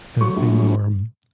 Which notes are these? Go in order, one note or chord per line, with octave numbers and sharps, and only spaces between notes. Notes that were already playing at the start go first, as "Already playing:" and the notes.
F#3 C#6
A#1
F#3